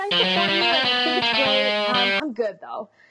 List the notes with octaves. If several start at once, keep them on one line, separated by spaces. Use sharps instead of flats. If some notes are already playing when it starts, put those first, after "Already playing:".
F3
F#3
G3
G3
A#3
C4
B3
A#3
A3
G#3
G3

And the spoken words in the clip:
I support you. I think it's great. Um, I'm good though.